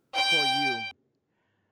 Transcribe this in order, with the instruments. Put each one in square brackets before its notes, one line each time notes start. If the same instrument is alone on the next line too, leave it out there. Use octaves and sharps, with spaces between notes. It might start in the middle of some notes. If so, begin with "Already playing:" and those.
[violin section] G5